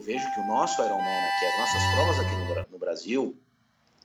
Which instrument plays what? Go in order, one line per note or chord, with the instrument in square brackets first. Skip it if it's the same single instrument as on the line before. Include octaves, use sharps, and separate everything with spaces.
[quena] G5
[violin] A5 B5
[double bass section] F#2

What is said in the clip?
vejo que o nosso Ironman aqui, as nossas provas aqui no, no Brasil,